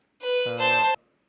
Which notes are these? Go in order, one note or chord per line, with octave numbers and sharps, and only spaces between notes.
B4
C5 A5